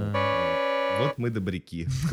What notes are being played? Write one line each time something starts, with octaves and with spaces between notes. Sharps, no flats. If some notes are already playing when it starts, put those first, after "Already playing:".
C#4 B4 C#5 D5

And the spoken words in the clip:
Да. Вот мы добряки.